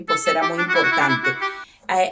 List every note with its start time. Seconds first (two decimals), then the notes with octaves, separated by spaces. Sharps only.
0.09 A4
0.26 A4
0.42 G4
0.58 D4
0.69 F#4
0.74 E4
0.83 F#4
0.92 E4
0.99 D4
1.08 E4
1.24 F#4
1.41 G4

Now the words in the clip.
pues será muy importante. Eh,